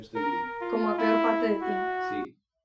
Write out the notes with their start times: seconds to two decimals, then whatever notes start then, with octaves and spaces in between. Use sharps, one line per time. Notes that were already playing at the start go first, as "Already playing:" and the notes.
0.16 A#4
0.62 F4
0.98 E4
1.62 F#4